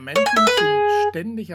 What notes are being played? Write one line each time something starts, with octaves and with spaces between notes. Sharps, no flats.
C#5
G#5
E5
B4
G#4